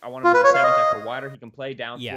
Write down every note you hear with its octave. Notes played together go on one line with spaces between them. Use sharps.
F4
B4
C#5
F5
D#5